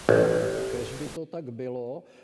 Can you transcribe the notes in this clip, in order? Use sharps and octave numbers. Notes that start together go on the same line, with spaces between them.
A1